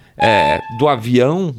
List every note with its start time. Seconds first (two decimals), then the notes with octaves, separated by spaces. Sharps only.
0.20 G#5
0.26 A5